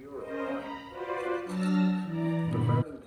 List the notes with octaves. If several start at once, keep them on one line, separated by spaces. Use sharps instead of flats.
C#4 A#4 C5 D#5
A#5 B5
F4 F#4 B4 C5 D5
F#3 D4 A5 E6 F6 A#6
E3 D5 A#5
E2 G2 A#2 D3 B3 B5